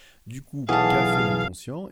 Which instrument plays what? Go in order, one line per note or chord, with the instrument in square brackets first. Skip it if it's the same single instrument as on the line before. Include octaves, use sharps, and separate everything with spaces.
[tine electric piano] B1 E3 G#4 [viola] F5 [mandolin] F#5 A5